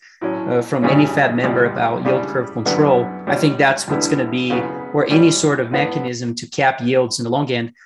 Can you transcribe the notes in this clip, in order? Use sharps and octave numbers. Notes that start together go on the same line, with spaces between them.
A2 F#3 C#4
D2 C#3 G3 C#4
C#2 B2 G3
C#3 G3 D4
F#2 D3 G3 B3 D4
C#2 B2 G3 C#4
E2 D3 G3 B3 E4
C#3 F#3 B3
B2 G3 C#4 E4
A2 E3 B3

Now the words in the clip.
uh, from any Fed member about yield curve control, I think that's what's going to be, or any sort of mechanism to cap yields in the long end.